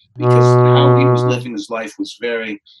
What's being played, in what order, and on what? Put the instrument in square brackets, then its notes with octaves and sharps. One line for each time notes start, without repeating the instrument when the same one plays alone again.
[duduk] B2